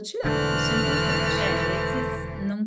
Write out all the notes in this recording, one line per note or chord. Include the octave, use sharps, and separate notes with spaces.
E1 D3 E3 A3 C5 F6 F#6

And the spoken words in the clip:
tirar, isso é importante. É, esses não